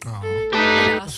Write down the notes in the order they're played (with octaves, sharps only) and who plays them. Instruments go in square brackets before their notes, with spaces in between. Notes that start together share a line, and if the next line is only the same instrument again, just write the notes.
[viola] A4
[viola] A3 D#4 [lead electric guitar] G4 A5 [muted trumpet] B4